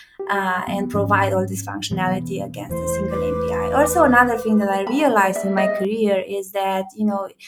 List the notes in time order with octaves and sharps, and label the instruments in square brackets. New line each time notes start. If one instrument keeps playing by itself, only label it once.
[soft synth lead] G4
[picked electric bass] F#3 B3
G#2 F3 C#4 D4
B2 E3 B3
[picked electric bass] E1 E3 A3 [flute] C5
[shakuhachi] B4 [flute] D6
[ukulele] B5
D5
E5
D#5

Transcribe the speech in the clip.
Uh, and provide all this functionality against a single API. Also, another thing that I realized in my career is that, you know,